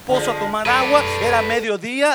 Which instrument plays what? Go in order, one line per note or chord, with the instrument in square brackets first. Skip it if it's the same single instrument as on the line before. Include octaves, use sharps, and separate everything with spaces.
[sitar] D3 F3 G#3
[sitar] A4 [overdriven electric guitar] B4 D5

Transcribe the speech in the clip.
pozo a tomar agua, era mediodía,